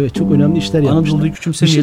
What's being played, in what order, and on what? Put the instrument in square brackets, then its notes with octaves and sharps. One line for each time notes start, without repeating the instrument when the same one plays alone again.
[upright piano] G2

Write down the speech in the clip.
evet çok önemli işler yapmışlar. Anadolu'yu Bir şey küçümsemeyelim.